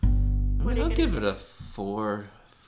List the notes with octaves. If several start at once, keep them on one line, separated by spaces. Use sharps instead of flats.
G1